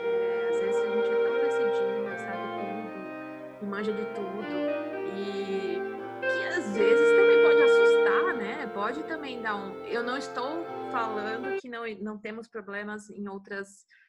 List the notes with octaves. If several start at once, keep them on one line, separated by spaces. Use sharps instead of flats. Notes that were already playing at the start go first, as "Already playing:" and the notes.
Already playing: A2 G3 A#3 A#4
A2 G3 C4
C3 G3 C4
A#2 F3 A3 C4 G4
F4
D#4
C3 G3 C4
C3 D#3 A3
A4
A#4
F4
A#2 G3 A#3 D4
D#4
G4
A2 A3 C4
A#2 G3 C4
C5
D3 A3 C4 A#4
G2 D#3 A3 C4
A2 F3 A#3 A4
F2 C3 D#3
C3 F3 C4
A#2 G3 C4
G4